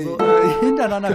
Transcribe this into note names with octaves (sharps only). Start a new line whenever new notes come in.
A4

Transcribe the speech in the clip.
so. Äh, hintereinander